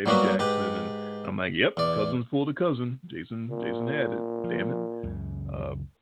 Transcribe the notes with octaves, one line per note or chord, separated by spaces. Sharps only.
F#3 G3 A#3 B3 F#4
G#2 G4 B4
E2 D5
A#2
F3
C#2 F#2 C#3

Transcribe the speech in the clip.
Eddie Jackson, and I'm like, yep, Cousins fooled a cousin. Jason, Jason had it. Damn it. Uh,